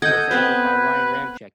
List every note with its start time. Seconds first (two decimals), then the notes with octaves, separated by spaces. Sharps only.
0.02 A4 D#5 F#5 G6 G#6
0.31 B3 C4 B4 C5